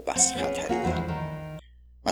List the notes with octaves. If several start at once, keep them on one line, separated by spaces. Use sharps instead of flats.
C4 F#5
B3 C#4 G#4
A#3 F#4 G#4
E2 E3 G3 D4 E4 C5
D#3